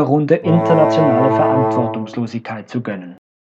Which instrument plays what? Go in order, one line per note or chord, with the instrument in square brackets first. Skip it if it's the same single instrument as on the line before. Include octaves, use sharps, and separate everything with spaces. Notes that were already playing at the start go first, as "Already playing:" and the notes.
[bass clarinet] A2 [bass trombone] A3